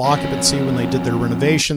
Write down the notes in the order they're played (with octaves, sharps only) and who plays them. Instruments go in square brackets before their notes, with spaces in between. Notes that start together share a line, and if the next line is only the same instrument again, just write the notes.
[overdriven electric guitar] F2 C#4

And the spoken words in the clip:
occupancy when they did their renovation.